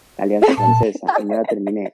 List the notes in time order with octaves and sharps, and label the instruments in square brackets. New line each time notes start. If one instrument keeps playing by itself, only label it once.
[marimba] A#2 [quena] A5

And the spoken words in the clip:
la Alianza Francesa y no la terminé.